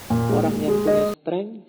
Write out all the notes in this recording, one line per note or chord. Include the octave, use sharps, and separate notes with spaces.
A#2
G#3
G#3
G#3
G#3 D#5